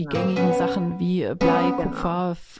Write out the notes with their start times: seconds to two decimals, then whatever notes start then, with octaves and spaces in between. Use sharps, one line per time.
0.15 A#3 C4
0.36 B3 C#4
1.41 B3 C#4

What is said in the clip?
die gängigen Sachen wie Blei, genau. Kupfer,